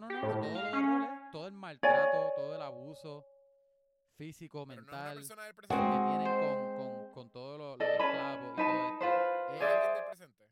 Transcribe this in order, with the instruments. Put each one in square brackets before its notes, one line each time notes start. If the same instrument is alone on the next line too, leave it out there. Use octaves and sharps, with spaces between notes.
[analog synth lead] G4
A2
A#6
F5
C#4
[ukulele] C#5 D5 G#5
[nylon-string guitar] G#3 C4 [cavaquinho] F#4
[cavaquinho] C5
[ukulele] A4 D5 D#5
C#4 B4 A5 B5
D#4 B4 A5
F4 B4 C5
G#4 C5 D5 E5